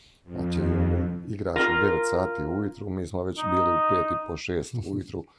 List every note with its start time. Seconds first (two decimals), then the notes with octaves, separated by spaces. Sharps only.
0.23 F2
1.56 F4 A#4
3.38 D#4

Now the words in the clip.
Znači, igraš u 9 sati ujutru, mi smo već bili u 5 i po 6 ujutru